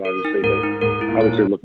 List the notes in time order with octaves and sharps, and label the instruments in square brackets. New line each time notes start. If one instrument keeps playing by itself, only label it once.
[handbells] A#4
D#4
[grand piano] G#2 [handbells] A#4
[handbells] D#4
[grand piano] G#2 [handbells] A#4
[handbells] E4
[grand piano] A#2
[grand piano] A#2 [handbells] C#5